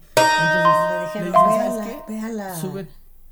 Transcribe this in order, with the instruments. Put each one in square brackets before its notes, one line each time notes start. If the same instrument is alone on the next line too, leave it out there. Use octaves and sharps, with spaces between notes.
[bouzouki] D#4
[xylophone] C6
E5 F5 C6